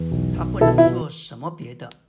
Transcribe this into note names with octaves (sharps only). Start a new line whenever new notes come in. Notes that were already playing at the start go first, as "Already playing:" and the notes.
Already playing: E2
B1
B1
B2 E4 A4
E4
B2